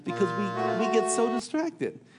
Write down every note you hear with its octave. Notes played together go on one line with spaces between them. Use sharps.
A#2 F4
A3 F#4
F4
F#4
A3